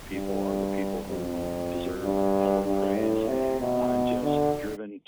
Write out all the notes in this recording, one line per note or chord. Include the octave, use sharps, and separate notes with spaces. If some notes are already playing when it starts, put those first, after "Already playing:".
G2
F2
G2
G2
A2
C3
B2
D3